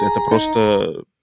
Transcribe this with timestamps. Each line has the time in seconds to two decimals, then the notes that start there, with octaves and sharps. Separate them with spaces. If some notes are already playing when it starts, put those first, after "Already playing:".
Already playing: G#4 A#5
0.31 D#4